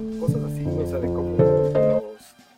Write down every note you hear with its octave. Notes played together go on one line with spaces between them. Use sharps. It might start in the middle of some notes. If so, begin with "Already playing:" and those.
Already playing: A3
D3
F2
F2
D3 A4 C5
A3 C5 D#5